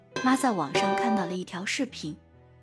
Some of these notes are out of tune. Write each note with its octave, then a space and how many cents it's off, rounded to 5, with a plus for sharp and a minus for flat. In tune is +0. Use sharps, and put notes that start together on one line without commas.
C5 +0 G#5 +0 C6 -40
G3 +0 D5 +40 G5 -5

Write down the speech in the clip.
妈在网上看到了一条视频，